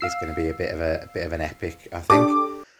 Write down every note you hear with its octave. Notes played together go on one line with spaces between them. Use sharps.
F5 E6 C7
D4 G4 A4 D6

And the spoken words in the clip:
it's going to be a bit of a, a bit of an epic, I think.